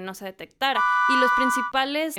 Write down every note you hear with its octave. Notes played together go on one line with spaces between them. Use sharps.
B5 D6 F#6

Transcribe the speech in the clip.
no se detectara. Y los principales